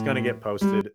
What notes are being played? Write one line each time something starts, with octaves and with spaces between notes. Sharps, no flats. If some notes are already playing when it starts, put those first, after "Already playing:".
Already playing: A2
G3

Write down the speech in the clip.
going to get posted.